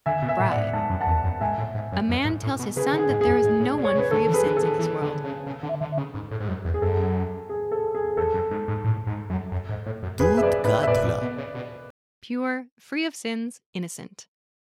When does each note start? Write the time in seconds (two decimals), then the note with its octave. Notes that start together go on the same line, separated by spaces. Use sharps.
0.06 D3 E5 G#5
0.22 B2
0.28 E5 G#5
0.40 A2
0.51 D5 F#5
0.56 G#2
0.73 G#2 A5
0.90 F#2
1.01 F#5 A5
1.07 E2
1.24 F#2
1.41 G#2 E5 G#5
1.58 A2
1.74 G#2
1.92 F#2
2.09 F#2
2.25 G#2
2.43 A2
2.59 B2
2.76 C#3 G#4 B4
2.93 D3
2.99 G#4
3.10 G#2
3.21 G#4
3.26 F#2
3.44 G#2
3.60 A2
3.72 D5
3.77 B2
3.84 C#5
3.95 C#3
3.98 B4
4.11 D3 A4
4.28 E3
4.34 G#4 B4
4.45 D3
4.56 A4
4.63 E3
4.79 E3
5.02 D3
5.24 C#3
5.46 C#3
5.63 D3
5.81 D3
5.97 C#3
6.14 G#2
6.31 A2
6.40 G#2
6.48 F#2
6.65 E2
6.74 G#4
6.82 F#2 A4
7.49 G#4
7.72 A4
7.95 G#4
8.17 E2 A4
8.34 F#2
8.51 G#2
8.68 G#2
8.84 A2
9.07 G#2
9.30 F#2
9.52 F#2
9.69 G#2
9.86 A2
10.03 F#2
10.19 E2 G#4 B4
10.37 E5
10.42 F#2 B4 D5
10.64 G#2 B4 D5
10.83 E5
10.87 A2 B4 D5
11.04 A2
11.21 B2
11.38 C#3
11.54 B2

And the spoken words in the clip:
Bribe. A man tells his son that there is no one free of sins in this world. दूध का धुला Pure, free of sins, innocent.